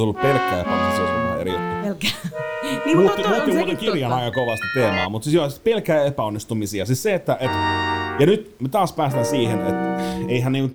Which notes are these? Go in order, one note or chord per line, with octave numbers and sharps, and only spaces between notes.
C#4 F#4 C5
G#3 B3 G#4 C#5
A#2
F3 A4
A#4 B4 D#5
A6
D#7
F6 A#6
D3 D#3
B6 C7 F7
F#2 A#3 D#4 F#4 G4 A#5
C#2 D4 F#4 A#4 D5
C2 F#3 E4 A#4 D5 F#5 A#5